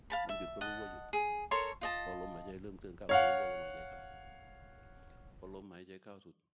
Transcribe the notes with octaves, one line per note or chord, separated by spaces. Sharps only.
F5 A5 B5
E5
D#5 F#5 A5
G#4
A4 A#4 C#5 C6
F4 D#5 A5
C#5 F5 F#5